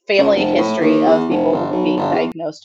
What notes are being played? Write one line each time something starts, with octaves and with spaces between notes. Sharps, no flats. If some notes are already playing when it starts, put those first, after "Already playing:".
C#2
F1
A2
D#2
E2
F1
G1
B1
G1
E2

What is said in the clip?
family history of people being diagnosed